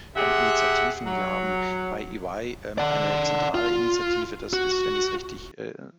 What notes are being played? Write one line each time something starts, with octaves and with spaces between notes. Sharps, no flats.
C3 G4 G#4 E5 F#5
F#3
D5 F#5
F4
F#4